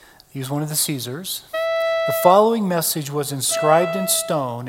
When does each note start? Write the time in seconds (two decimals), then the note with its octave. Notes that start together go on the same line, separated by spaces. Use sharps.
1.54 E5
3.51 E5